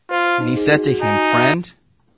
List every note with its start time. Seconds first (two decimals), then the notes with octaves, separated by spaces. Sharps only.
0.10 F4 C5
0.26 C5
0.40 D#4
0.57 G#4
0.71 F#4
0.86 F#4
1.02 D#4 G#5
1.17 F#4
1.33 E5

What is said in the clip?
And he said to him, Friend,